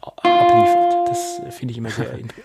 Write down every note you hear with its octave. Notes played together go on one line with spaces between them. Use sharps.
F4